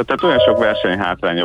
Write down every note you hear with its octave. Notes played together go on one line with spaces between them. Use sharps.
C5 D5 D#5 B5 D#6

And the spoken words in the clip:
tehát olyan sok versenyhátránya